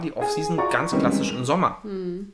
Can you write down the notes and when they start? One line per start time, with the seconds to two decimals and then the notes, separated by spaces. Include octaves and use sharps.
0.21 G#4 G#5
0.58 F4 F#4 D5 A#5 C#6
0.91 C3 D#3 E3 G3 G#3 C#4
1.29 F7